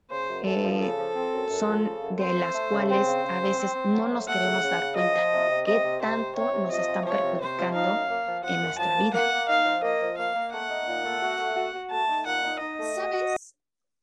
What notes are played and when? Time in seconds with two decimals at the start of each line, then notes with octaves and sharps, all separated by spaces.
0.11 C#3 C5
0.28 F#2
0.46 F#2 A4
0.63 F3
0.80 C#3 A4
0.98 F3
1.15 C4
1.33 F#2
1.50 F#2
1.67 F3
1.84 C#3
2.02 F#2
2.19 C4 C5
2.36 A3
2.54 A3
2.72 C#3
2.89 C4 C5
3.06 C#3
3.23 C#3
3.41 C4
3.58 C4
3.75 C4
3.93 F#3
4.10 A3
4.27 A3 F#5
4.45 C#3
4.63 C#3
4.80 C#3
4.96 F3 D#5
5.14 F3
5.32 C3
5.49 C3
5.66 C3 D#5
5.84 C3
6.01 C3 C5
6.18 C3
6.36 C3 C#5
6.53 C3
6.71 F3 D#5
6.87 C3
7.05 F3 C#5
7.23 C3
7.40 C3 C5
7.58 F3
7.74 D#4 F5
7.91 F#2
8.09 A#3
8.27 F3
8.43 F3 F#5
8.61 F#2
8.78 F3 A5
8.96 A#3
9.13 A#3 F#5
9.31 A#3
9.48 D#4 F5
9.65 F3
9.82 A#3 D#5
10.00 F3
10.18 A#3 F5
10.34 A#3
10.52 A3 F#5
10.70 D#4
10.87 A#2
11.04 A3
11.22 F#4
11.39 A3
11.57 F#4
11.74 F#4
11.91 A3 A5
12.09 D#4
12.25 A#2 F#5
12.43 D#4
12.60 D#4 D#5
12.78 A3
12.95 F#4
13.13 F#4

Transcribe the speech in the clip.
eh, son de las cuales a veces no nos queremos dar cuenta qué tanto nos están perjudicando en nuestra vida. ¿Sabes?